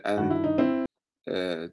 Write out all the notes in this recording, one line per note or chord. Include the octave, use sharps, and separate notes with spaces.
G2 D#3 F#4
E4
D#4
C4 E4